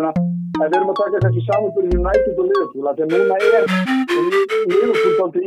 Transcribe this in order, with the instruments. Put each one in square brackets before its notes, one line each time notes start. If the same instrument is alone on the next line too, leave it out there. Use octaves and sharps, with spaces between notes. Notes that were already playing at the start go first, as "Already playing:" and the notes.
[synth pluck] F3
D#4
G#5
C#6
A#2
E5
A1
C5
C#6
[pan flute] A#4
A#4
F#3
C4
F4
G4
A4
G#4
A4